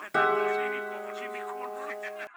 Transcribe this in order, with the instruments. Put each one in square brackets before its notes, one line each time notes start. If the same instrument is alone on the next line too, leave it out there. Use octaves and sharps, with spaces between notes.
[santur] G#3 G4 E5 F#5